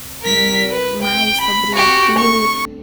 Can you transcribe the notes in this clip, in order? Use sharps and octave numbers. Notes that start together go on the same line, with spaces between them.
A#4 B6
B4
G5
B5
F#4 G4
C#6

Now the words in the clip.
é, mais sobre aquilo,